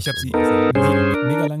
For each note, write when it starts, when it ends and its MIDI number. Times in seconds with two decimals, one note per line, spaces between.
0.06 0.23 92
0.34 0.71 59
0.34 0.71 63
0.34 0.71 69
0.34 0.71 70
0.75 1.14 43
0.75 1.14 61
0.75 1.14 68
0.75 1.14 72
1.14 1.47 62
1.14 1.47 70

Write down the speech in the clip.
Ich habe sie sowas, ne? me mega lang